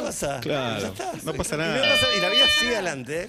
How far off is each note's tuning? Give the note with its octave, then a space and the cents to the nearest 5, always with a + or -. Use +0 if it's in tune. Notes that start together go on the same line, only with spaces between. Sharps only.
D5 +40